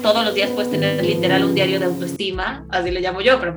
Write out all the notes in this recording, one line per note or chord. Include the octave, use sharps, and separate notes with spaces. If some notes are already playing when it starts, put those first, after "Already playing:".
Already playing: B3
B3
B3
G#1
F3
C#3
C#3
F4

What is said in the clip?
Todos los días puedes tener literal un diario de autoestima, así le llamo yo, pero